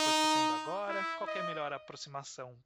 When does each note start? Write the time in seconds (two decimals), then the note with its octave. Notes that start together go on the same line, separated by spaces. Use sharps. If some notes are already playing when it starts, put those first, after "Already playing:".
Already playing: D#4
0.88 E4
1.27 D#5